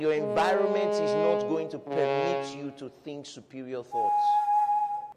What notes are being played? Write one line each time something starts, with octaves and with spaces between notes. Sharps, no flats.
G#3
C#3
G#5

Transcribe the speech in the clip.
your environment is not going to permit you to think superior thoughts.